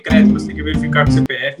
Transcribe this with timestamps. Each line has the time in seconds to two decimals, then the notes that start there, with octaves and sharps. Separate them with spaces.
0.10 G#3 B3
0.29 D#2
0.74 D3 A#3
1.06 C#2 C3